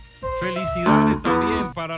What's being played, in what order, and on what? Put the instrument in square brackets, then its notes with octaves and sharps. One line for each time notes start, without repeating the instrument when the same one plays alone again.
[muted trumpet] C5
E5
[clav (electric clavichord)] D2
[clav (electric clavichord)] E2 [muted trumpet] B3